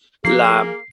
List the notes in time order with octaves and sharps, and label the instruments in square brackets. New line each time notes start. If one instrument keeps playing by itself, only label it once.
[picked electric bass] F3 [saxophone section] A#3 [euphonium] G#4 [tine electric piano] C7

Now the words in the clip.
la...